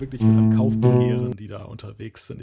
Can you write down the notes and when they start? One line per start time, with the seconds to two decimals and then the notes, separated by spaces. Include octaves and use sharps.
0.20 A2
0.82 B2